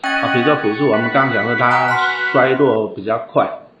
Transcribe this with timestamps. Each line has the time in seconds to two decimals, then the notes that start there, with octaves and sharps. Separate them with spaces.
0.04 C#4 D#5 F#5 G5 A6
0.64 C#6
0.93 F#4 B4
1.71 F#5 G#5 A#5
1.88 C6 F6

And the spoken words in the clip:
啊，比如说辅助我们刚刚讲说他衰落比较快